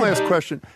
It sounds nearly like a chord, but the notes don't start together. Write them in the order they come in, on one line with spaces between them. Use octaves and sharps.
D4 D#4 G3